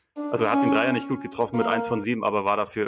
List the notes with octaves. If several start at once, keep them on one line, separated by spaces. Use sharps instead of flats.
D4
C#4
A#3